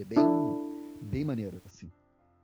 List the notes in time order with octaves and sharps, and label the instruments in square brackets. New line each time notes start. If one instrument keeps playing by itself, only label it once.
[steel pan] D4 E4 A4